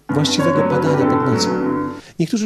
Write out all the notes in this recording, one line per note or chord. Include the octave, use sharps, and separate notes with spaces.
G2
G2
D3 C#5
F#3
G2 B4
G2
G4
D3 A4
G2
F#3
G2
D3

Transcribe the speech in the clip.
właściwego padania pod mocą. Niektórzy